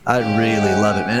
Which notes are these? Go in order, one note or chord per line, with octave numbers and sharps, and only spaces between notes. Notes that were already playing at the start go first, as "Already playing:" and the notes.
D#3 G#3 A#3 C#4 G4
C3 F#5 G#5 F#6